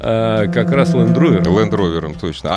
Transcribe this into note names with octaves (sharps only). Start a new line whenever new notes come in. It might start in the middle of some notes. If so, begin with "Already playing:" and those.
E3 F3